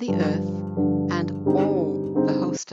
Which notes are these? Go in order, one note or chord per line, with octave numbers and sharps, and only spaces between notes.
G2 D3 F3
G2 D3 F3
D3 G3 C4 D#4 G#4
D3 G3 C4 D#4 G#4